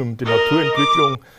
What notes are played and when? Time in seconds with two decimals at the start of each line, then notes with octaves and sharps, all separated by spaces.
0.25 A#4 D#5
0.75 D6